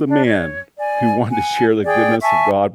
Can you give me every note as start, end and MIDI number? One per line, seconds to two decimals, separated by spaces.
0.10 0.21 62
0.26 0.60 73
0.78 1.16 74
0.78 1.16 80
1.30 1.64 78
1.30 1.64 80
1.84 2.14 68
1.84 2.14 74
1.84 2.14 79
2.21 2.48 76
2.21 2.48 80
2.21 2.48 81
2.21 2.48 85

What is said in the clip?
a man who wanted to share the goodness of God